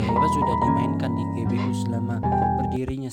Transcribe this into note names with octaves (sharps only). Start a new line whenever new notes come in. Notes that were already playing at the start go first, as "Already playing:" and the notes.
Already playing: E2 B2 G3 A#3
A#5
B5
A#5
B5
A#5
G2 E3 A#3 C#4
G#2 G3 B3
E2 B2 G3 G#5
G5
G#5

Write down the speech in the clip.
hebat sudah dimainkan di GBU selama berdirinya